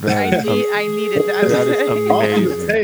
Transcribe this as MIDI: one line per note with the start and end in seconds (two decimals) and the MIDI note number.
0.07 0.40 78
0.43 2.65 68